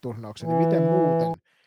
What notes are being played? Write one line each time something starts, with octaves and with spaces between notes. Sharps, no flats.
E3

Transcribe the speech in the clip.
turnauksia, niin miten muuten